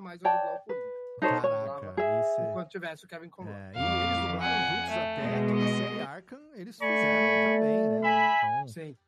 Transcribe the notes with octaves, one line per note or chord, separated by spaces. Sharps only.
C#5 D5 G5 A5
B4
D#4 A4 C5 C#5
C#5
G#4 E5
F2 F5 D6
F#5 G#5
A3
B2 G#3
D#5
A3 D5 G#5 B5 C#6
E5 G#5 B5